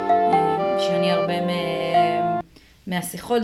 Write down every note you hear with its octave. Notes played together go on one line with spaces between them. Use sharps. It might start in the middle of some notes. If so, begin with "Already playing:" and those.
Already playing: G2 G3 F4 A4
F5
G5
G3 F4 D5
G2 G3 F4 C5
A2 A3 F4 F5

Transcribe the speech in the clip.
אה, שאני הרבה מ, מהשיחות